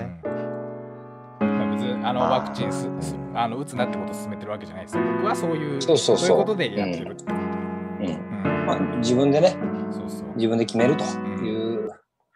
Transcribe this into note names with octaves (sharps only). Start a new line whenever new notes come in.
B2 A3 D4 G#4
G#2 G#3 C#4 G#4
C#3 F#3 C#4
A2 G#3 D4
A2 F3 B3 F#4
C#3 F3 B3 F4 G#4
F#2 F3 G#3
F#2 D3 F3 A3 D4
G#2 F#3 A3
G#2 F#3 B3 F#4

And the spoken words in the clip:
うんまあ別にあのまあワクチンす、すうんあの打つなってことを勧めてるわけじゃないですよ。僕はそういうそうそうそういうことでやってるってことで。うんうん。まあ自分でね、そうそう。自分で決めるという、